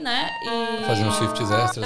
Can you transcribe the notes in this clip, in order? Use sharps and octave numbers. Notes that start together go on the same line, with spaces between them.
A#5
A#3
G5
A3 D#4
F#4 F#5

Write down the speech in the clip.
né? E Fazer uns shifts extras.